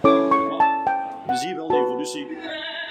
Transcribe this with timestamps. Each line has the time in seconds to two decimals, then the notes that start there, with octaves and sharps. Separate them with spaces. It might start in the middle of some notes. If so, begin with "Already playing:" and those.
0.04 C#4 E4 A4 C#5 D6
0.31 C#6
0.60 A5
0.87 G5
1.29 F#5
1.70 F#4 B4 A5